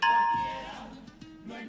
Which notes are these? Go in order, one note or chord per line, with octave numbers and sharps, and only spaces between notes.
A#5 C6 G#6 A6 D#7 F#7